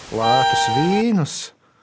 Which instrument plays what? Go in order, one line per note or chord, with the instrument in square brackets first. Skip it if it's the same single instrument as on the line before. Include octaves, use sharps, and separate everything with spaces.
[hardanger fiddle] A#4 G5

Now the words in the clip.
lētus vīnus